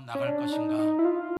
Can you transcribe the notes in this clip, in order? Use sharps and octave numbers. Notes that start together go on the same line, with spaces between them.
C#4
D4
D#4
D#4
E4
F4